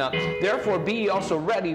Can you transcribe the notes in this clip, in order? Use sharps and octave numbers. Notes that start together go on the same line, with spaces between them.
E2 D#3 F#3 G#4 B4
F#2 C#3 F#3
D#2 D#3 F#3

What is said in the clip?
up. Therefore be ye also ready,